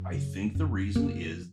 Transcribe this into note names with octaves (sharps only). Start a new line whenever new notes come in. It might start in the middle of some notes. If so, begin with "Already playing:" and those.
Already playing: F#2
C#3
F#2
C#3 A#3